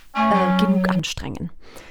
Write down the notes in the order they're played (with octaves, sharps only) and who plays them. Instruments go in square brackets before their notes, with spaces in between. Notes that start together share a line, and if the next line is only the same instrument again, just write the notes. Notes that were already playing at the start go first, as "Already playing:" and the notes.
[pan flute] A3 [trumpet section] C#4
[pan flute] F#3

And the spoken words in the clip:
äh, genug anstrengen.